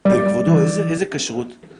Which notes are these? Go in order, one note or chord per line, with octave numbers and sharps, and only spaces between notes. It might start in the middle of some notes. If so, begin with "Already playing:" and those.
G3 D5
E3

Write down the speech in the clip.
כבודו, איזה, איזה כשרות?